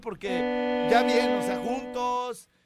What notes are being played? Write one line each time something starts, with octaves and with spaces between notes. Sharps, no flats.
B3 D4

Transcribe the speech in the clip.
Porque ya bien, o sea, juntos.